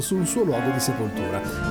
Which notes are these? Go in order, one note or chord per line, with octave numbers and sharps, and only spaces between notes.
A3 A#3 C#4
C4 C#4 F4 C#5 F#5 G#5
A3 D4 D#4 F#4 A4 B4